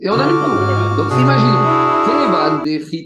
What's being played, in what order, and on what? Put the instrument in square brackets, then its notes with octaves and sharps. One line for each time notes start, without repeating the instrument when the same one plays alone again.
[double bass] D3 [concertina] F#4 D6 F6
[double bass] G#2
[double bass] C3 [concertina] D4 F#4 G#4
[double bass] E4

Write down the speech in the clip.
et on annule tout. Donc imaginons.